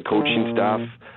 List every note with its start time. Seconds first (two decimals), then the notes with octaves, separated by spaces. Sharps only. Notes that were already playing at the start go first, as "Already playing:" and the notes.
0.12 D#3
0.21 D3
0.29 A#2